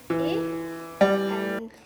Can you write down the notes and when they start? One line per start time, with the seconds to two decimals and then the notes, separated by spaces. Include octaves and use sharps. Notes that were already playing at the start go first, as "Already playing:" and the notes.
0.10 E3
1.01 G3